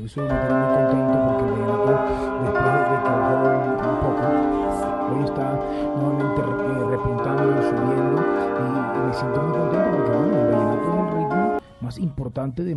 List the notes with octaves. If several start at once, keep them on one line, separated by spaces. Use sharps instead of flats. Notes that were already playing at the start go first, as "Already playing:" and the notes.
D5
C3 C5
C3
C3
C3
G3
G3
G3
G3
C3 G#4
G3
G3
G3
F4
G3 G4
G3
C3 G4
C3
D3 F4
G3
D3 D4 D#4
D3
D4
D3 C4
G3
G3
G3
D3
G3
D3
D3
D3
D3
G3
G3
G3
G3
G3
A#2
G3 D4
A#2
G3 C4
A#2
G3 D4
A#2
A#2
G3
A#2
G3
G3
A#2
D3 D#4
D3
D3
D3
G#3
G#3
G#3
G#3
D3 F4